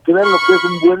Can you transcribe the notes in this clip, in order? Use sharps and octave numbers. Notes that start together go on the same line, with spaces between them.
B5 C#6 F6